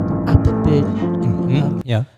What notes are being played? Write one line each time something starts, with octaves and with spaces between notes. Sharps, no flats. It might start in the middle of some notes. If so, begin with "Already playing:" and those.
Already playing: A1 G2 F3
A1
A1
A3
G2
A3
F3
F3
F3
A2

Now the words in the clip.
abbilden in ihrer Mhm. Ja.